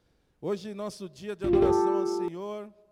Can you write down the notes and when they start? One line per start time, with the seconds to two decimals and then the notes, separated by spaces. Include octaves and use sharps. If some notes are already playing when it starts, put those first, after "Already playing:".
1.44 F4
1.53 G4
1.62 A4